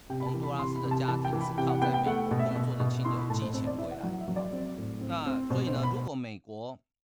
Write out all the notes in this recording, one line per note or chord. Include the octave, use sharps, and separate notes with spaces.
C3 G5
B5
A5
E3
B5
C3 C6
B5
C3
A5
E3 A5
G5
E3
B5
C3 G5
F#5
B3 G5
G5
A3 F#5
B2
E5
B2
B2
E4 C6
B5
A2 A5
C5
C4 C5
D5
E4 E5
F#5
F#3 F#5
E5
F#3
D5
C4
A2
C4
C4
B2 C5
C5
B2
B5